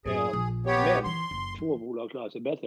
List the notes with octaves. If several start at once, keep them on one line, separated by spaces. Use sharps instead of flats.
F#2 A2 G#4
A#1
B3 G4 C#5
D#3 E3 C6
F#1
E3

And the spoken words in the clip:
Eh, men två bolag klarade sig bättre.